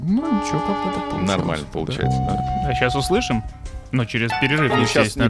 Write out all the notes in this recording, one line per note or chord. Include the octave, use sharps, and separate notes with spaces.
D4 G#4
C2 F#5
F#5 A5
D#5
G#4 A4 D#5 F5 A#5